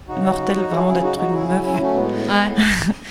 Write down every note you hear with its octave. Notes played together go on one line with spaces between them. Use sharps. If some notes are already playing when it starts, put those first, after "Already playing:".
C#3 D#4 F#4
F#3
F#3
F#3
F#3 E4 G#4
C#3 E4 G#4
F#3 D#4 F#4
F#3 D#4 F#4
C#3 E4 G#4
F#3 C#4 E4
C#3 C#4 E4
F#3 A3 C#4
A2 G#3 B3
A2
G#3
A2